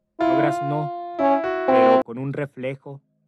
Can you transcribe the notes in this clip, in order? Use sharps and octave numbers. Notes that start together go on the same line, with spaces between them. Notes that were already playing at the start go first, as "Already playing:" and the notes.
E4 F4
C#4 E4
F#4
C4 E4